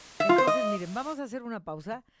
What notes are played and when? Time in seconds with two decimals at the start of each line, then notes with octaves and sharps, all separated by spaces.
0.20 E5
0.29 F4
0.38 C5
0.47 D#5